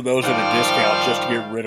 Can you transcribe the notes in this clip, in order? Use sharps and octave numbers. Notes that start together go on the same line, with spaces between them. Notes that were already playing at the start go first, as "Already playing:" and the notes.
G#2 D#3 F3 G3 C5 F5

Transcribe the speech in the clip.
those at a discount just to get rid